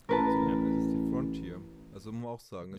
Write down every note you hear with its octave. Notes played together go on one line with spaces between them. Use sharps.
A1 A#4 B4 A5